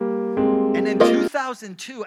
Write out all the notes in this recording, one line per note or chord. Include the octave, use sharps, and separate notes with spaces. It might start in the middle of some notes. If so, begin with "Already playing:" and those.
Already playing: G3 A#3
G#3 C4
A#3 F4 A#4 D#5